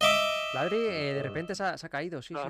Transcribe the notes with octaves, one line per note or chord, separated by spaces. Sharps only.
D#5 E5 D6